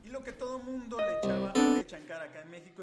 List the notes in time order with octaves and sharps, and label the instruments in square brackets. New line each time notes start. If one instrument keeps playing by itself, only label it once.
[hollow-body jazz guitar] D#5
[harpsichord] C2
[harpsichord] B3 A4 [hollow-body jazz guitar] C4 D4